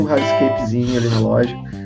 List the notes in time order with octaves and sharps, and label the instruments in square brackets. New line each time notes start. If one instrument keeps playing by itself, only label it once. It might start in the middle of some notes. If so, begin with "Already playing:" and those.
[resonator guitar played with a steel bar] G3 E4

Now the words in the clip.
um hardscapezinho ali na loja.